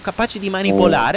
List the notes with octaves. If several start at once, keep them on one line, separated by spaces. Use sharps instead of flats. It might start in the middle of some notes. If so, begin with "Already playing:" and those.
G2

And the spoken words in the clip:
capace di manipolare,